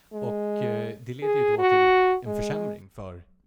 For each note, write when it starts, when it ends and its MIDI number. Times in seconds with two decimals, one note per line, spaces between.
0.13 0.96 56
1.22 1.58 68
1.59 2.16 66
2.27 2.73 56